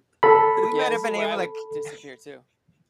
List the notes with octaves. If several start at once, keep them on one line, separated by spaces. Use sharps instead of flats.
A4 B5